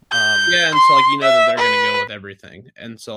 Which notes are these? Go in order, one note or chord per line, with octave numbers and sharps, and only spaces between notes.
G6
C6
E5
B4